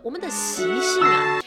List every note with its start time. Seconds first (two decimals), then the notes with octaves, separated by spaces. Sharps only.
0.20 G#3 D4
0.57 D4 F#4 A4 E5 F#5
1.01 D3 F#4 A5 E6 A#6 C7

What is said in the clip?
我们的习性啊，